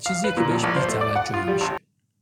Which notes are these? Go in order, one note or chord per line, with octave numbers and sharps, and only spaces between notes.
F5
B4
A#2
A1
A#1
C5
A3
D5
F#5
F4
G3
A1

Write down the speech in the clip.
چیزیه که بهش بیتوجهی میشه.